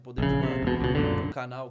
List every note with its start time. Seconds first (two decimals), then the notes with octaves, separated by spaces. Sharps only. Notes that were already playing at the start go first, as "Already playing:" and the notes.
0.18 A#1 C#3
0.43 C3
0.63 E1 B2
0.80 C#2 B2
0.95 F#2 A#2 D3